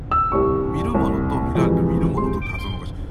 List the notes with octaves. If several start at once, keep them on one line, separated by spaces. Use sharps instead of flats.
E6
C2 C3 G3 C#6
C2 C3 G3
F2 C3 E3 G#3
C3 E3 G#3 C6